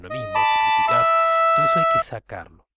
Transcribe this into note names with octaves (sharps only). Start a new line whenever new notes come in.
D#5
A5 B5 D6
E5